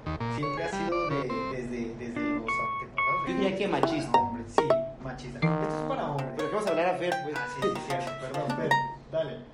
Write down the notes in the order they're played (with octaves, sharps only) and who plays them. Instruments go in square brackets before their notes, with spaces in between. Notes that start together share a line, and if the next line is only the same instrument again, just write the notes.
[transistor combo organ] D#2
A#2
C#5
G#4
G3
D5
C#3
C4
[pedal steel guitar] D4
C#6
C#6
C4
[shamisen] E3
A#5
A#4
E5
[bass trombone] D#3 [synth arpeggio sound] E3 D6 C7
[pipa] C3
C#5
E5
G5
B4
D#5
D#3
F3
E5
F3
D4
A#5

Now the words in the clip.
Siempre ha sido de, desde, desde los antepasados. Yo diría que machista. hombres, Sí, machista. Esto es para hombres. Pero dejemos hablar a Fer, pues. Ah, sí, sí, cierto. Perdón, Fer. Dale.